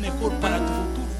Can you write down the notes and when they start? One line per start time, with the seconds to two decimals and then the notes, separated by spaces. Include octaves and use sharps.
0.06 C4 C#4
0.23 D4
0.30 B3
0.41 A3 D#4
0.54 A#3
0.59 E4
0.77 F#4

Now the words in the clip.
mejor para tu futuro.